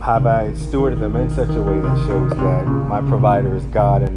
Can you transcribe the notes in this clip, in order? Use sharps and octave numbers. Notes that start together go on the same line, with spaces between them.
C3 D#3
D#3
D#3
D#3
D#3
D#3
D#3
D#3
D#3
C3 D#3
C3 D#3
C3 D#3
A#2 C#3
C#3
C3
A#2 C#3
C3 D#3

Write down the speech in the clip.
have I stewarded them in such a way that shows that my provider is God and